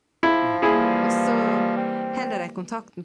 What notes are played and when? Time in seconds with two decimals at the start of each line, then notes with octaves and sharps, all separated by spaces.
0.23 F3 E4
0.62 E3 G3 A#3 E4 G#4
1.77 C4